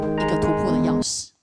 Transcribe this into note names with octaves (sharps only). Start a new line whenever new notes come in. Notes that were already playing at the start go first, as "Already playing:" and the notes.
Already playing: D#3 G#3 G5
G#3 A#5
G#3
E2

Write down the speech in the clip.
一个突破的钥匙。